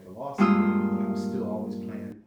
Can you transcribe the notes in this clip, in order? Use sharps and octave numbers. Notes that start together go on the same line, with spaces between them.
G2 A#2 G#3 F4 D#6 E6